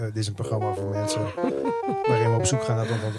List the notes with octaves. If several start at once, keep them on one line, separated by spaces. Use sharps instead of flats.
C#2
F#4
G2
D#4
F3
C#2
A#4
G4
A4
A#4
F#3
A3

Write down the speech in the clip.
dit is een programma voor mensen... waarin we op zoek gaan naar het